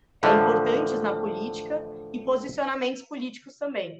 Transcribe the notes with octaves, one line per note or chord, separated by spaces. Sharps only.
A2 D3 E3 F3